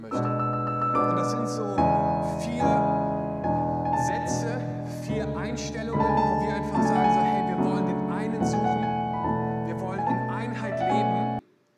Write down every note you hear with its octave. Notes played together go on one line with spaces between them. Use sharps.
B2 G#3 B3 D4 E6
E6
E6
E6
E6
E6
B2 G#3 B3 D4 D6
E2 C#3 G#3 C#4 E4 G#5
E2 C#3 G#3 C#4 E4 G#5
E2 B2 G#3 D4 G#5
G#5
A5
G#5
E2 B2 G#3 D4
D2 C#3 G#3
D2 C#3 G#3 B5
A5
G#5
A5
C#3 F#3 A3 D4 A5
G#5
F#5
G#5
C#3 F#3 A3 D4
E2 B2 A3 E4 F#5
G#5
F#5
G#5
B5
E2 B2 A3 E4 A5
G#5
B2 A3 C#4 A5
D5
E5
F#5
B2 A3 C#4 G#5